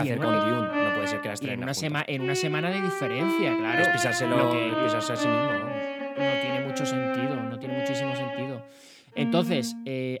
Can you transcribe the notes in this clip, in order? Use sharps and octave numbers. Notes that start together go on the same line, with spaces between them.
D#4
D4
F#4
G4
E4
F4
E4
D#4
D4
C#4
C#4
C4
C#4
A#3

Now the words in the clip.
hacer con eh, Dune. No puede ser que las estrenen. En una, en una semana de diferencia, claro. Es pisárselo, pisarse a sí mismo, No tiene mucho sentido, no tiene muchísimo sentido. Entonces, eh,